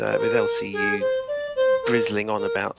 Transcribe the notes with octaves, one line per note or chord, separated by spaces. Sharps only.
C5
A#4
G#4
C5
D5
C5
A#4
A#4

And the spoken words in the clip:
uh, with LCU grizzling on about